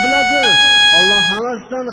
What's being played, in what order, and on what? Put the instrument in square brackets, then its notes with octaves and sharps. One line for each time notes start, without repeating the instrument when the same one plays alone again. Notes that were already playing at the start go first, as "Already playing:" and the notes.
Already playing: [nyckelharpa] F#5
G#5